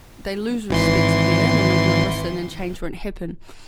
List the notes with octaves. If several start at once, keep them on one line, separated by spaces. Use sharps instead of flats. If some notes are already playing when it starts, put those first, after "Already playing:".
G#1 E3 C6